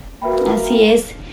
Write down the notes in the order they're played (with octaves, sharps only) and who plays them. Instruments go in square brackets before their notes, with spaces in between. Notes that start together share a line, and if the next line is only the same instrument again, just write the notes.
[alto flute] A#3 [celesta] F#4 B4 E5 G5 B5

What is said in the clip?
Así es.